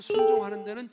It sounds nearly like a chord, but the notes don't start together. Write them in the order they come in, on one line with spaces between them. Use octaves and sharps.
G#4 A4 G5